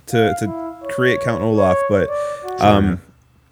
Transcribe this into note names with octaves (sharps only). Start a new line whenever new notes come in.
F5
E4
C#5
C#5
D5
F#4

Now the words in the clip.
to to create Count Olaf. But um,